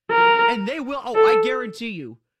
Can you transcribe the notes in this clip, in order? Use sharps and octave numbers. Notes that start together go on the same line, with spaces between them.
A#4
A4